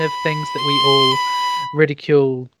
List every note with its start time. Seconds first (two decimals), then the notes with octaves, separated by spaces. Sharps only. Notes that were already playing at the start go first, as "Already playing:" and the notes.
Already playing: B5
0.58 C6
1.11 B5